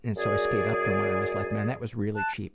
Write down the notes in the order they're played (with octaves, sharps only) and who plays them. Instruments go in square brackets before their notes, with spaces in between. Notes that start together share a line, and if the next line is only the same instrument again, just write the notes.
[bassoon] F#2 [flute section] G#4 D5
[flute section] A5 F#6